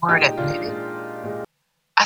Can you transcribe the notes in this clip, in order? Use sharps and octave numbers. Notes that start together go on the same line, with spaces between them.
A#2 G#3 D#4 G4
D4 F4
A#2 G#3
A#2 G#3